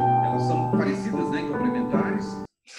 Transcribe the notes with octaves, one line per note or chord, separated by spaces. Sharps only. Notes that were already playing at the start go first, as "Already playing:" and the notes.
Already playing: B2 G5
B2
G3
D3
B3
G3